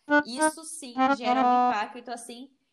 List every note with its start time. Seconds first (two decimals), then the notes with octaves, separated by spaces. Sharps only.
0.10 D4
0.39 D#4
0.98 C4
1.07 C#4
1.25 B3
1.34 C4
1.41 B3